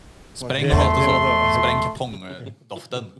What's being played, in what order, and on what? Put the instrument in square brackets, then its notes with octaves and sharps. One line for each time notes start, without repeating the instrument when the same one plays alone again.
[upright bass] E2 [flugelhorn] A3 [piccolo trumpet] C6